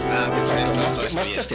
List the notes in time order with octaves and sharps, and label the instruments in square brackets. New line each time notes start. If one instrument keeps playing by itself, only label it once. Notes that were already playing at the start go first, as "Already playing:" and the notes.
Already playing: [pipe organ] C3 G3 B3 E4 [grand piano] F#4 A4
[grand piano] A4 C5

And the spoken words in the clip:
Ah, pues Exacto, esto, más, esto, que, esto más y que esto.